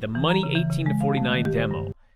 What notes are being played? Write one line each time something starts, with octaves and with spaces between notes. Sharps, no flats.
E3
A#5
C#3
E3
C#3
G#3
F5
A3
D#3
G4
C5
G2